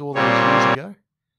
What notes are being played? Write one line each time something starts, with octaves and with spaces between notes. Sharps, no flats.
A#2 G3 C4 C#5